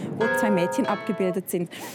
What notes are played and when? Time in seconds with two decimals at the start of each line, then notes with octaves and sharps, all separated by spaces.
0.21 B3 G#4 A#4 C5
0.84 A3 E4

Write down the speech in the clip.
wo zwei Mädchen abgebildet sind.